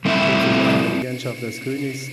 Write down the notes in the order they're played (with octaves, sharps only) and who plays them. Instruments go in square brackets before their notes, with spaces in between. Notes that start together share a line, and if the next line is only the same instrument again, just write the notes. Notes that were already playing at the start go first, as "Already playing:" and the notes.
[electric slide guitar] G3 A3 C4 E4 C#5 E5